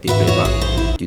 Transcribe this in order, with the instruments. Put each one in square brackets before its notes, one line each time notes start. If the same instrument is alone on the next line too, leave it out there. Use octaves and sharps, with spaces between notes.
[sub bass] G#2 [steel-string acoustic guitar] F#4 B4 E5
[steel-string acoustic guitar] F#4 C#5
[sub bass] A#1 [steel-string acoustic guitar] G#4
[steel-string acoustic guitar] C5
E4